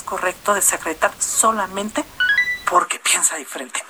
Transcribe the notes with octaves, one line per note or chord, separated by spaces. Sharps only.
F#6
G#6
B6